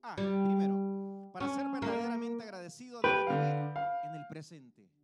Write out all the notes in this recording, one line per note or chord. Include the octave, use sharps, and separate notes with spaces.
G3
C#4
A#3
G4 B4 G6 D7
D3 F5
F5